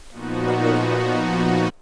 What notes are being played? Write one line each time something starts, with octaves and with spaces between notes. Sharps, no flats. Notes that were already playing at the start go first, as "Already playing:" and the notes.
A#2 F3 B3 D#4 F#4